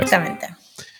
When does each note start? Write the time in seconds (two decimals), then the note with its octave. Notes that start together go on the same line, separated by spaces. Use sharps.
0.02 C4
0.07 G#4
0.12 G4